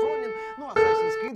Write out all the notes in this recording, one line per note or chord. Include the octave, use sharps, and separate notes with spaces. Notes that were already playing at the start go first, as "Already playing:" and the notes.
Already playing: A4
A4